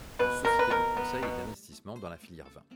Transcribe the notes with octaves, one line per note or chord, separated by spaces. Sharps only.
B2 B4
B2 A#4
B4
B2 A#4
B3
B2